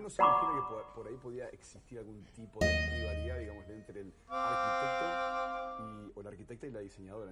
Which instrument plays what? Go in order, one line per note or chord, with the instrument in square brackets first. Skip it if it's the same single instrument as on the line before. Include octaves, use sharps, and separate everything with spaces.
[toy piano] D5 F#5 A#5 B5 C#6 D6
[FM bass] D#2 [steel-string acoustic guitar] D#5
[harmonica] C4 F5 D6